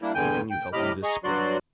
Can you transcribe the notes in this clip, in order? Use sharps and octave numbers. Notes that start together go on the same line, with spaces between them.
G3 A#3 D4 E4
E2 G2 D3 G5 G#5 G6
G5
A2 C3 D#5 B5 D6 F6
G#4 D#5 A#5 C#6
G2 F#3 F#4 D5 C6 F#6